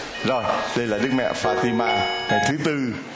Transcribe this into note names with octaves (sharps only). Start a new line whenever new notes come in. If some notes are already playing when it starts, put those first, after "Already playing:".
Already playing: A#4
A#6 D#7 F#7
G#6
C#7 F#7
F#4 A#4 G#6
F5 G#5 C#7 F#7
F5 G#5 G#6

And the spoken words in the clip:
Rồi đây là Đức Mẹ Fatima. Ngày thứ tư